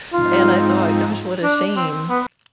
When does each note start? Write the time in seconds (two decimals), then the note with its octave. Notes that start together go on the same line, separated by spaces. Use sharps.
0.12 G#2 F3 C4 D#4 F4
1.43 D4
1.76 C4
2.09 B3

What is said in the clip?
And I thought, gosh, what a shame,